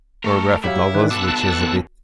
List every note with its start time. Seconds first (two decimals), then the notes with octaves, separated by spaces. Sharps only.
0.24 A3 A4 A#4 C#6
0.64 F#3 E4 G4 C#5 F5
0.95 D#3 E3 D4
1.10 B2 A4 A5 D6 E6 F#6
1.59 D#2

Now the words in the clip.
or graphic novels, which is a bit